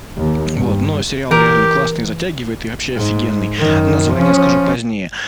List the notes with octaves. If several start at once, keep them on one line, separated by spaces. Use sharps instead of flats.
D#2
G2
E3 G4 A#4
G#2
F#2 D#3
F3 C#4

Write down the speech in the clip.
вот, но сериал реально классный, затягивает и вообще офигенный. Название скажу позднее.